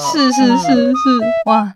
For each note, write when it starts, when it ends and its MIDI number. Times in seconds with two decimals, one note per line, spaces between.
0.04 0.13 83
0.18 0.28 86
0.32 0.44 80
0.49 0.60 82
0.64 0.75 77
0.76 0.90 73
0.94 1.19 87
1.21 1.41 76
1.47 1.60 80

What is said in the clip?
是是嗯是是，哇！